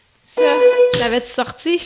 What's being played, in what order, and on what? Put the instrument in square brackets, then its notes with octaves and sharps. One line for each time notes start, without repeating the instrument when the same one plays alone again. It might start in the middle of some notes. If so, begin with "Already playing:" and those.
[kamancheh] B4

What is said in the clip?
ça, je l'avais-tu sorti?